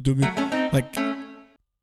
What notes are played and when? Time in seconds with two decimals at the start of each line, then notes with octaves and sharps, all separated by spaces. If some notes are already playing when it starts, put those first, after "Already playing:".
0.22 F#3 A3
0.37 A3 C#4
0.52 C4 D#4
0.97 A3 C#4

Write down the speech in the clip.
to me." Like